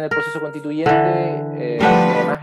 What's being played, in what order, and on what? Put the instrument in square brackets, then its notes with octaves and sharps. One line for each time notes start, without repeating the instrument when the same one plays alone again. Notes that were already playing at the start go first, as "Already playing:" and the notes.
[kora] A#4
D3 E3
[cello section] F3 A3 B4 [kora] G3 D4 F#5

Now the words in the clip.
en el proceso constituyente eh, y además